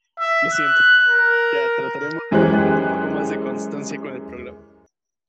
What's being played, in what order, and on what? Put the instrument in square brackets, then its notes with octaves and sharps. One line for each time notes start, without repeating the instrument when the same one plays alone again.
[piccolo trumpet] E5
F#6
A#4
[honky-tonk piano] F#2 E3 G#3 G4 C5 F#6